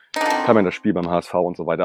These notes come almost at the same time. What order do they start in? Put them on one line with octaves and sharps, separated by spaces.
D#4 D3 F3 C4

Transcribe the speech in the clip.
kam ja das Spiel beim HSV und so weiter.